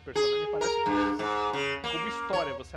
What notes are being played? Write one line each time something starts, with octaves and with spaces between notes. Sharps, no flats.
G#4
A#4
G2
G#2
C#3
A#3
C#5